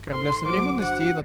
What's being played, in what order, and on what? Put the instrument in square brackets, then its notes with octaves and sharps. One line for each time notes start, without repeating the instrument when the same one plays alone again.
[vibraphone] D#4 A4 C5 [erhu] C6
[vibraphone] F#3 A#3 F#4 C5 F#5 [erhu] D6
[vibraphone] D4 F#4 C5 [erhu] F#5